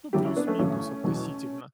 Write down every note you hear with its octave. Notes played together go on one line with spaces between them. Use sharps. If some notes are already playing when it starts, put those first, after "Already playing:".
D2 D3 F#3 E4 G4
C#4 E4
B3 D4
A3 C#4
A1 G2 D3 F#3 A3 C#4
E2 B2 F#3